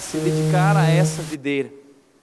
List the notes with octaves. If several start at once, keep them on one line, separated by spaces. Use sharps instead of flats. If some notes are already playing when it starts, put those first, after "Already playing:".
D#3